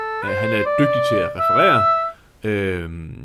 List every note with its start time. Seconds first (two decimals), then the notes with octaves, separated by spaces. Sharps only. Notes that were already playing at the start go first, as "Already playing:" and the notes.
Already playing: A4
0.22 B4
0.29 C5
0.66 D5
1.39 E5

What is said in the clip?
øh, han er dygtig til at referere, øh,